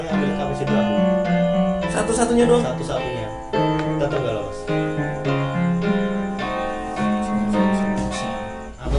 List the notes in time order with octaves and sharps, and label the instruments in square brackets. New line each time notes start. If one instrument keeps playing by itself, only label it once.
[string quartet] G3 [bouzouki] B3 D4 F4
[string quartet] G#3 [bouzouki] B3 D4 F4
[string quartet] F#3
[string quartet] F3 [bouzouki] B3 D4 F4
[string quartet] F#3
[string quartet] E3 [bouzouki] C4 E4 A4
[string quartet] E3 [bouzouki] C4 E4 A4
[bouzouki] C4 E4 A4
[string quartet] D#3 [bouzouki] C4 E4 A4
[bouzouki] G#3 C4 F4
[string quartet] D#3 [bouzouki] G#3 C4 F4
[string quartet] D3
[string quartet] C#3 [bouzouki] G#3 C4 F4
[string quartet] F3
[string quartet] G3 [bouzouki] G#3 C4 F4
[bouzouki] A3 C4 D#4 F#4
[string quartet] G#3 [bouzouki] A3 C4 D#4 F#4
[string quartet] G#3
[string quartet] G3 [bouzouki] A3 C4 D#4 F#4
[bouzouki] A3 C4 D#4 F#4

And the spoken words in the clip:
yang milih KPJ itu aku Satu-satunya doang. satu-satunya tetap gak lolos Sian, sian, sian. Kasihan. aku